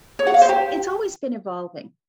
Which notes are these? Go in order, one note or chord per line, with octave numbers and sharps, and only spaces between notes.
C#5
F#5
F5
C5
G4